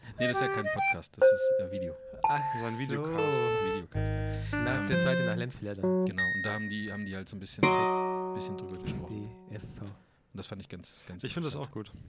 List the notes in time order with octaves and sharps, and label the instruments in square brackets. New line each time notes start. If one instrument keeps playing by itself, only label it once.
[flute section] D#5
G4
D#5
G5
[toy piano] C5
A5
[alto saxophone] A4
[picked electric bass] G#1 [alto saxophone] D#3
[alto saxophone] D4
[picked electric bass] F3 [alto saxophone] C5
[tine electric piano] F#3
A#6
[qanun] F#3 D#5 C6 D6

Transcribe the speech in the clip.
Nee, das ist ja kein Podcast, das ist äh, Video. Ach Das ist ein Videocast. So. Videocast, ja. Na, der Ähm, zweite nach Lenzfiller dann. Genau, und da haben die, haben die halt so ein bisschen, Z- bisschen drüber gesprochen. DFV. Und das fand ich ganz, ganz Ich finde das auch gut.